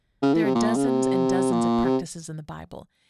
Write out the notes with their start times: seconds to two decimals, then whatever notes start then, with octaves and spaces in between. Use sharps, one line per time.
0.22 C#3
0.33 E3
0.44 C3
0.55 A#2
0.76 C#3
0.87 C3
1.52 A#2
1.84 C3